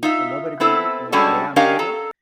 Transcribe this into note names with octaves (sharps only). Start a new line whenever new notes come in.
D#4 F4 E5
B3 C4 E4 A4
G3 G#3 C#4 D4 F#4 A4
C#4 D4 G4 A#4 D#5 F5
A4 A#5